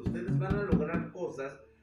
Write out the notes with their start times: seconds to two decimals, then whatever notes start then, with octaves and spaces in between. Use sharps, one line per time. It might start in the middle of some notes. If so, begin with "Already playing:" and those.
0.06 A#2
0.28 C#3
0.50 D#3
0.72 E3
0.94 E3